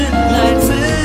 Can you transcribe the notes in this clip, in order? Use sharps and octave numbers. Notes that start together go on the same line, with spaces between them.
G2 F5
E3 A3 C4
A#2